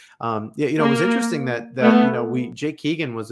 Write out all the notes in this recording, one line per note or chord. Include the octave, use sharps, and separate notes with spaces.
A#3
A3 B3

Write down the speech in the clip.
Um, yeah, you know, it was interesting that that you know we Jake Keegan was